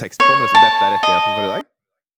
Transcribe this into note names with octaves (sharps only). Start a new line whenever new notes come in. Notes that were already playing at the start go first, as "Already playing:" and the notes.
C#5
A5
D#5